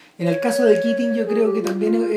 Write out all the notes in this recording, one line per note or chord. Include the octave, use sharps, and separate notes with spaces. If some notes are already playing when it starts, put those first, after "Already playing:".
C#5
G#4
G4
F4
G4
F4